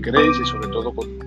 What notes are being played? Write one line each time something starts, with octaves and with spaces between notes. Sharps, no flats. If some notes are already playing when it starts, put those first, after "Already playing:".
B3 D6 G6 A#6 D7 D#7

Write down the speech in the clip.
queréis y sobre todo con,